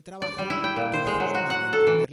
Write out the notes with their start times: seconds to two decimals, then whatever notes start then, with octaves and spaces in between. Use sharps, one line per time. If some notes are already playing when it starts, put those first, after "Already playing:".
0.22 D5
0.38 G3
0.50 E4
0.64 G5
0.76 A#2
0.93 C5
1.07 G#3
1.20 F#3
1.35 F#4
1.50 F#5
1.73 A4
1.87 E3